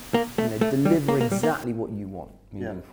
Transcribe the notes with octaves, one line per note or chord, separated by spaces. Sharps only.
A#3
A3
A3
G3
A#3
A#3
G3
A#3